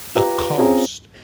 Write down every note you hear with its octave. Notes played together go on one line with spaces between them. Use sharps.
F4 G4 B4 A#5
C4 C#4 F4 G#4 A#5